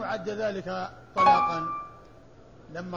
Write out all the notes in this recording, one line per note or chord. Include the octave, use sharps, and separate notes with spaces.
C#6
G#5
D6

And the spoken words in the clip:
يعد ذلك طلاقا. لما